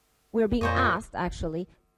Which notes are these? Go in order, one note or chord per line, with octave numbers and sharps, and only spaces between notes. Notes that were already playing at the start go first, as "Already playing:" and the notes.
F2 A#2 C5 C#5 D#5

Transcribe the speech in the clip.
we're being asked actually,